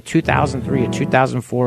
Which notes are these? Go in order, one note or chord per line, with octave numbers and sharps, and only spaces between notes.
E2 A2 C3 F#3 A3
A#2 E3 F#3 G#3